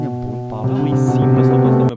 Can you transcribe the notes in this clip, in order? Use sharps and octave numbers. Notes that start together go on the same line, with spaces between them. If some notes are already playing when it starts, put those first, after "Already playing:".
Already playing: B2
C3
D3
C3
B2
C3
C3
B3
A3